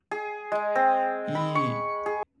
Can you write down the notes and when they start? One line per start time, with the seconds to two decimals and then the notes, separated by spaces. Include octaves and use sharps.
0.11 G#4
0.52 G#3
0.75 C4
1.35 B5
1.55 C#6
2.06 G#4